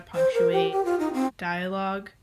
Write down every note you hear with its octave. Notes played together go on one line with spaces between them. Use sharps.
C5
A#4
G4
G4
F4
D#4
C4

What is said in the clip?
punctuate dialogue